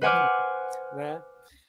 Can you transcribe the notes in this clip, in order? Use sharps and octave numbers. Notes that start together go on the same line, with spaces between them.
B4 C5 F#5 G#5 D6 F6